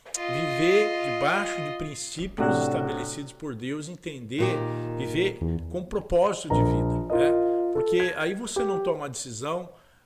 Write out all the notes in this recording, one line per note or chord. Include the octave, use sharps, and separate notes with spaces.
F4 D#5
A2 C3 D4 F#4
A#2 D#3 G4
E2
A#1 A#4 A#5
F4 A#4 D#5
A4
G#6
G4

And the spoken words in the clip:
viver debaixo de princípios estabelecidos por Deus, entender, viver com propósito de vida. Né? Porque aí você não toma a decisão